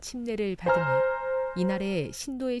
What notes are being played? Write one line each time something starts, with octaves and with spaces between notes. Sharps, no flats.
C5 G#5 A#5 F6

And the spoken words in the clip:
침례를 받음에 이날에 신도의